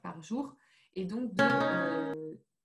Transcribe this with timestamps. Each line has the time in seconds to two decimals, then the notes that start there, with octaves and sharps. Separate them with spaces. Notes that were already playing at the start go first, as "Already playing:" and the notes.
1.39 C#4
1.50 C#4
1.60 D#4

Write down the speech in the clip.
par jour et donc de, euh,